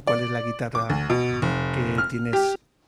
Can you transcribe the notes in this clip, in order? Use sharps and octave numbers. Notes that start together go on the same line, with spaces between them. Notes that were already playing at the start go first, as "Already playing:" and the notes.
D5
D6
D2
B2
F1
F6
G4